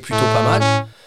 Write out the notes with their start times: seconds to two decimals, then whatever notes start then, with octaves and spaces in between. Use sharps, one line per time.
0.12 A2 A3
0.60 C#4